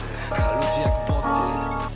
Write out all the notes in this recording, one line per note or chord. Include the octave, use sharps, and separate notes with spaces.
A#4 D5 D#5 G#5
A#3 C#4 G#4 A4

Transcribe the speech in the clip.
A ludzie jak boty